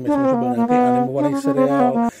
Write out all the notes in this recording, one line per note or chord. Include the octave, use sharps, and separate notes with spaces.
D4
C#4
C4
A#3
B3
A#3
B3
D4
C#4
C#4
C4
C#4
B3
A#3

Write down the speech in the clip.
Myslím, že byl nějaký animovaný seriál,